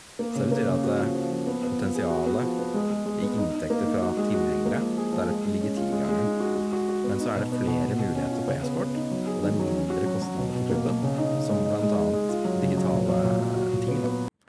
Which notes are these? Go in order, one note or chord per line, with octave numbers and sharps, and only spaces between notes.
A#3
C#3
A#3
C#3
F#4
F3
F3
F3
B3
B3
F3
G#4
F#4
B3
F3
B3
G#3
G#3
G#3
B3
D#4
D#4
A#3
D#4
F#4
G#3
F#4
G#3
A#3
F3
G#4
F3
G#3
G#3
C#4
F4
G#3
G#3
D#4
F#4
G#3
F#4
F#4
B3
D#4
B2
B3
B2
B2
B2
C#4
F4
C#3
B3
B3
D#4
F#3
G#4
D#3
F#3
C#4
F#4
F#3
F#3
B2
B2
A#3
B2
C#3
D#4
C#3
G#3
D#4
G#3
G#4
G#3
F4
F#3
C#3
F#3
A#2
F#3
A#2
F#3
F#4
A#2
B3
B3